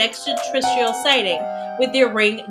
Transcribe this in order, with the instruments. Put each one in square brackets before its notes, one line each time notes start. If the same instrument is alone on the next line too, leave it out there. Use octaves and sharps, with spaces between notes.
[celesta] D5 E5 F5
[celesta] B4 G#5 A#5 [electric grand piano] F#5
[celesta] D#5 G5 A5